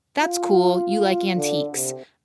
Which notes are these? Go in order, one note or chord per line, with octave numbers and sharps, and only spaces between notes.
F4
F4
D3
C3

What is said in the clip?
That's cool. You like antiques.